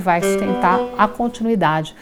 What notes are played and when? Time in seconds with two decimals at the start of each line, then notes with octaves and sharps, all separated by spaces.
0.21 G3
0.46 B3
0.70 B3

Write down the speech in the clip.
vai sustentar a continuidade.